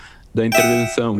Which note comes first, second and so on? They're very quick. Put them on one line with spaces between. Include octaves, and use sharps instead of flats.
G5 E5 D#6 F#5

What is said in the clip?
da intervenção.